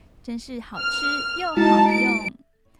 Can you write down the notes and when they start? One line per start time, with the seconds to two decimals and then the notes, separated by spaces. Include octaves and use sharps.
0.79 F6
1.57 G#3 D#4 E4 F#4 A5
1.89 D7